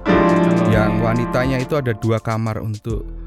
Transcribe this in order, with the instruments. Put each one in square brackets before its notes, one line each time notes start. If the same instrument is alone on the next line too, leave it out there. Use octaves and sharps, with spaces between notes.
[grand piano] F3 G3 G#3 D4 E4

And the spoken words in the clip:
Oke, kalau yang di- wanitanya itu ada dua kamar untuk